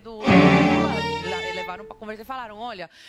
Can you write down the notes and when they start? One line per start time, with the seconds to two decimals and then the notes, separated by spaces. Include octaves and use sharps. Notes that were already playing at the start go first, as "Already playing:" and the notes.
0.25 F2 D3 F#3 A3 C#4 G4
0.91 A#4
1.24 A4